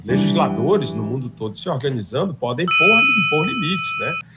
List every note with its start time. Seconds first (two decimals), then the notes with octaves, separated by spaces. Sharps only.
0.09 E3 G3 D4
2.68 E6 D#7